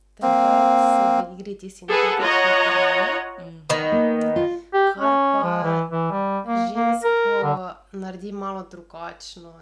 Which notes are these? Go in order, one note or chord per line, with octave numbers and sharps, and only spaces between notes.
A#3 C4
G#4 A4 B4 F#5
F4 C#5 D#5 F#5 A#5
D#3 B3
A#3
F4
G4
C#4
F3
E3
E3
G3
A#3
A#3
A#4
D3